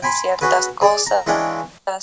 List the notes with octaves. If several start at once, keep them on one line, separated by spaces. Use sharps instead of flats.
G5 G#5 B5 C6
C#4 F#4 G#4 B4
G#4 D5
A#5
E3 G#3 C#4 D4 F5 G5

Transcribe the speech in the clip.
de ciertas cosas